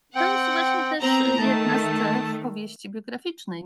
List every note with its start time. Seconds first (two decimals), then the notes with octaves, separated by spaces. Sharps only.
0.15 C4 F#5 G5
1.00 B3 C4 A#5
1.38 D#3 A3 A5